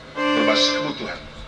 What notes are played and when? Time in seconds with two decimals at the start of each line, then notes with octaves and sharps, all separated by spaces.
0.17 D4 C5 D6